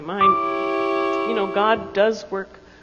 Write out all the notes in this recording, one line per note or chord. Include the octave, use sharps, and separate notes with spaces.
E4 G4 C#5 D6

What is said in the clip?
mind. You know, God does work